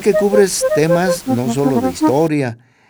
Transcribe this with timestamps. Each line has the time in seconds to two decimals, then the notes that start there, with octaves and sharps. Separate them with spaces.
0.13 D#5
0.32 C5
0.61 C5
0.70 D#5
0.89 C5
1.06 C5
1.26 C4
1.45 A#3
1.63 C4
1.74 A#3
1.81 C4
2.01 D#4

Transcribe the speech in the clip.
que cubres temas no solo de historia,